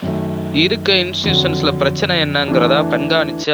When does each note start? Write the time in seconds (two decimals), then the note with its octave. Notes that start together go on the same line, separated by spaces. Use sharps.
0.02 F#2 D#3 F#3 A3
1.25 F2 D3 F#3
2.48 E3 A3 D4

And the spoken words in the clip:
இருக்க இன்ஸ்டியூஷன்ஸில் பிரச்சனை என்னங்கிறத கண்காணித்து